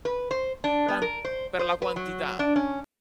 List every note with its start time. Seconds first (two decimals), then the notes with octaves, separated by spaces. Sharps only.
0.05 B4
0.31 C5
0.64 D4
0.88 B3
1.02 A#4
1.25 C5
1.59 C5
1.82 B4
1.96 F#3
2.39 D4
2.56 C#4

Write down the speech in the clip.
per la quantità.